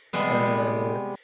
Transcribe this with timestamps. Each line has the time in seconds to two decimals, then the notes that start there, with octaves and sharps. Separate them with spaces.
0.13 C3 G3 G#3 B3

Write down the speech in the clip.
Euh,